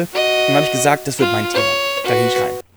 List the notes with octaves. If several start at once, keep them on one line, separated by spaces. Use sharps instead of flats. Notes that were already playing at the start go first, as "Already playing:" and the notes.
F#4 D#5
F4
C#5
F#4 B4